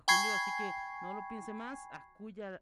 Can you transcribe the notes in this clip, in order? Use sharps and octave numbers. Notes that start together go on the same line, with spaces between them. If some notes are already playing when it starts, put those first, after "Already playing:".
G5 G#5 B5 C#6 G#6 C7